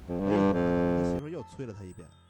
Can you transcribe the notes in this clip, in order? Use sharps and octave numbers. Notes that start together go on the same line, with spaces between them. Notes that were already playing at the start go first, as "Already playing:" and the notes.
F2
G2
G#2
G2
F2